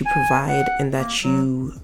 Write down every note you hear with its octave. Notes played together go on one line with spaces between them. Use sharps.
G#5
F#5
A#3
F#3